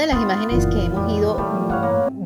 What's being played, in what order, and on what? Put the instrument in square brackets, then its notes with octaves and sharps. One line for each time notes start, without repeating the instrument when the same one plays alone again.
[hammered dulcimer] B3 F4 [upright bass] C4 D#4
[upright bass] F#1 D3 [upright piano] A#2 E3
[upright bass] F2 [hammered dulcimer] G3
[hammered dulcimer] G3 A3 [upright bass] B3
[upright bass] G2 [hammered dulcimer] C#5 F5 F#5
[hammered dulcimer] A#3